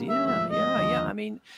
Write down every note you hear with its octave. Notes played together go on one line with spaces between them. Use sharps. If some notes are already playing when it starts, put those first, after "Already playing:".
Already playing: D3 G3 A#3
E5
G#2 F3 A3 E5
D#5
D#2 D3 F3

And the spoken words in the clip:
Yeah, yeah, yeah. I mean,